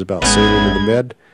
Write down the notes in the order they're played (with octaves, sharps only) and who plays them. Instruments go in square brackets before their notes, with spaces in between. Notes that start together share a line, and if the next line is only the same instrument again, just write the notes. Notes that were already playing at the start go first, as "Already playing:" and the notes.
[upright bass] G#1 F2 [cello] G#3 [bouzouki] B3 C#4 E4 [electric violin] B5 G#6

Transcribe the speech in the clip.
about sailing in the Med.